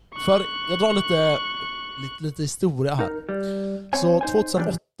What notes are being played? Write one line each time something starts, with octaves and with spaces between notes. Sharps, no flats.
C#6 F#6
D#4 A#4
G3
C4 C5 C#5 G#5
D#4 C5 G#5
E3 F3 G3 C#4 D4